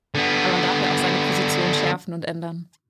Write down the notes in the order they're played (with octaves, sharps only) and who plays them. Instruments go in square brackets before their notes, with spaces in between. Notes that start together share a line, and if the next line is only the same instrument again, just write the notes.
[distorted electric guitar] D3 B3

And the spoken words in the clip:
Aber man darf ja auch seine Position schärfen und ändern.